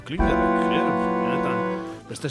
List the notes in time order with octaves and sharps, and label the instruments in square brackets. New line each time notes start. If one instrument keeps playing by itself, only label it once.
[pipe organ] F#3 B4 C#5 [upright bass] A#3 [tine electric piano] E4 G5 [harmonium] F4 F#5